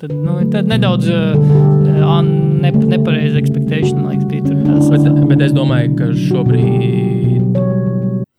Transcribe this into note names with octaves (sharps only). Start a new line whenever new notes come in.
D3 B4
F#3
A3
F#3
B2
G3
G3
G3
D3 A4
D3 A4
G4
G3
G3
D3 G4
G3
D3
D3
C#3
A3
C#3
C#3
C#3
C#3
C#3
G3
C#3 F#4
G3
G3
G3
D3 C#4
A3 D4
D3 E4
D3
C#3
C#3
C#3
C#3
B2
F#3
F#3
F#3
B2 F#4
B2
A4
G3 G4
B2
F#3
F#3
B2
F#3
E3 C#5
G3
E3
G3